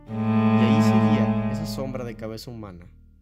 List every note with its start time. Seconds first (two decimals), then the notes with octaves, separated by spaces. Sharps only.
0.11 A2 G#3